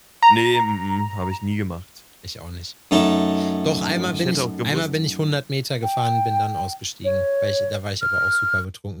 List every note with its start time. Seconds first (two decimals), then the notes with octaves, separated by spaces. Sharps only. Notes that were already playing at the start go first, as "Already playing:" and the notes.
0.23 A#5
2.91 F#2 A3 D#4 A5
5.83 G5
7.05 C#5
8.01 F6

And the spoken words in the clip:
Nee, mm, habe ich nie gemacht. Ich auch nicht. Doch, So, einmal, ich bin ich, einmal bin ich 100 Meter gefahren, bin dann ausgestiegen. Weil ich, da war ich aber auch super betrunken.